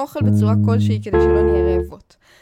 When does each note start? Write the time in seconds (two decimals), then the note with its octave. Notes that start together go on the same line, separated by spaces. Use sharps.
0.21 G#2 G#3
1.13 D2 F4 A4 G#6